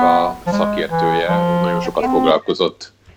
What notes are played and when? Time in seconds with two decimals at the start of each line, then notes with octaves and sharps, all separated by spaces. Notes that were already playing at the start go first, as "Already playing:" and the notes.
Already playing: B3
0.47 F3
0.52 G#3
0.91 E3
1.29 F3
2.03 B3
2.06 C4